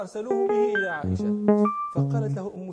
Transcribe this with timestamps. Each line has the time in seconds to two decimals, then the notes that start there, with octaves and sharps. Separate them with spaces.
0.31 G4
0.49 G#4
0.75 G6
1.04 F#2
1.19 G#3
1.48 G#3
1.65 D6
1.97 C#3